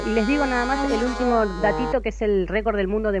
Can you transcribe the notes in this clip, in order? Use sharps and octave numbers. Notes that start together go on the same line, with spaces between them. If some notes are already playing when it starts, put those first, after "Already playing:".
Already playing: G#3
B3
C#4
C#4
B3
A#3
G#3 B3
D#3